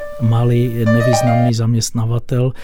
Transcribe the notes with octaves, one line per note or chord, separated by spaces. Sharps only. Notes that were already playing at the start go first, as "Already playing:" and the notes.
Already playing: D5
D5
D#5
G5
F5